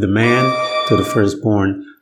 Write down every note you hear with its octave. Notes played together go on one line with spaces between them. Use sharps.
D#5 D6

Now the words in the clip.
the man to the firstborn